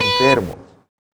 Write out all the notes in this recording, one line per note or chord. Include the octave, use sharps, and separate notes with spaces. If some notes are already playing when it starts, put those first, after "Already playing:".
B4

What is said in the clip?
enfermo.